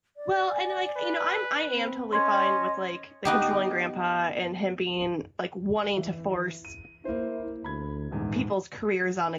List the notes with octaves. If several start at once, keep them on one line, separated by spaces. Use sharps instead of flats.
D5
G#5
B4
C4
C#4 D#5 C6 G#6
B3 D#4 G4
E3
D#7
A#3 E4 C5
D2 B5 G#6
D#1 E2 G#2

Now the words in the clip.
Well, and like you know, I'm I am totally fine with like the controlling grandpa and him being like wanting to force people's careers on it.